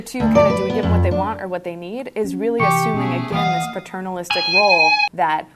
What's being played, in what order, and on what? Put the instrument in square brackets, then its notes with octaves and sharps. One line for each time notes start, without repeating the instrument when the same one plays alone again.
[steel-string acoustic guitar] D2
D5
B4
B3
F2
D4
[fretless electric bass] C#4
[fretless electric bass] C3 E3 [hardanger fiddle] G4 [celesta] C#6 C#7
[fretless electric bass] B2 B3 C#4 [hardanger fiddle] A3 G#4
[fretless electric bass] E3 A#3 [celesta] D#5 F#5 [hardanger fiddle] F5 D#6
[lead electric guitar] G#5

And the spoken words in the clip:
two kind of do we give them what they want or what they need is really assuming again this paternalistic role that